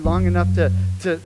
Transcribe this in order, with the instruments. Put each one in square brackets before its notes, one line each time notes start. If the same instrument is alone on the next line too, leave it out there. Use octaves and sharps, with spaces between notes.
[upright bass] F#2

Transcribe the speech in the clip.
long enough to, to,